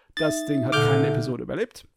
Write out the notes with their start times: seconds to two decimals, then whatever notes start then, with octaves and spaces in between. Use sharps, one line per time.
0.17 D#4 E5 A6
0.72 A#2 D3 D6 F6 G6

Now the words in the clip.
das Ding hat keine Episode überlebt.